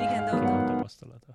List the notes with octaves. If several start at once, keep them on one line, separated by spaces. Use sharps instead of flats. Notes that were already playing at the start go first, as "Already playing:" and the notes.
Already playing: G#2 F5
F5
D#3 F#3 B3
F#5